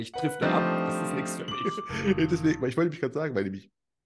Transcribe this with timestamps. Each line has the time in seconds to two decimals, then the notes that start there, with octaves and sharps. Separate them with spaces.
0.14 B4 F#5
0.41 F3 G3 A3 C4 D4 D#4
1.48 D6 F#7
1.89 F#1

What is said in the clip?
ich drifte ab, das ist nichts für mich. Deswegen, ich wollte mich gerade sagen, weil nämlich